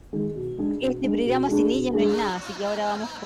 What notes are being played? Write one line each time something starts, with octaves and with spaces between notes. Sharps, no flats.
D#3 G#3
B2
G#3 D4 G#4
B2
G#3 D4 G#4
B2
G#3 D4 G#4
B2
G#3 D4 G#4